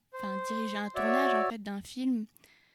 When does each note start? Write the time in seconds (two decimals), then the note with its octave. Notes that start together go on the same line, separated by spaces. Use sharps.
0.13 C5
0.95 F#4 C#5 D5 E5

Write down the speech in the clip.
enfin diriger un tournage en fait d'un film